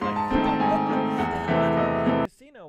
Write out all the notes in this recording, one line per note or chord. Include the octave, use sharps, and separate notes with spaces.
G#2 C6
A5
D#3 A3 C4
A5
G#2 G#5
D#3 A3 C4
E2 F#5
C3 E3 A3 C4 E5
E2 D#5
C3 E3 A3 C4